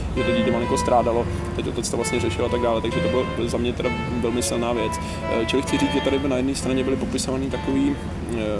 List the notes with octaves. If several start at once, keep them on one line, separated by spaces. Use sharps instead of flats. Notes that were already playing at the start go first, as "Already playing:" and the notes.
A2 E3 C5
B4
G2 D3 F3
G2 F3 A4
B4
F2 E3 C5
F2 E3 A4
F4
A2 E3 E4
E4
F2 E3 D4
A2 E3 C4
A2 F3 D4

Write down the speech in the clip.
že to dítě malinko strádalo, teď otec to vlastně řešil a tak dále, takže to bylo za mě teda velmi silná věc. Eh, čili chci říct, že tady by na jedné straně byly popisovaný takový eh,